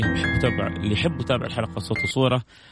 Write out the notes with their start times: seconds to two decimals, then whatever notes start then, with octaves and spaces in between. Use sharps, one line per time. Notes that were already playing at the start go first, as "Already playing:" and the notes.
0.02 F1 F2 E3 G6 A#6
0.24 G#6 C7
0.45 A#6 C#7
1.96 C7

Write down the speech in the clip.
اللي يحبوا يتابع اللي يحبوا يتابع الحلقة صوت وصورة.